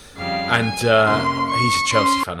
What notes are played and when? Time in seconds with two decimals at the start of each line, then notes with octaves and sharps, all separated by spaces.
0.17 F2 C#3 G3 F5
0.61 G#5
1.04 F2 C3 F3 A#3 C#4 C6
1.48 C#6
1.92 C#4 C6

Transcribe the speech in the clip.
And uh, he's a Chelsea fan.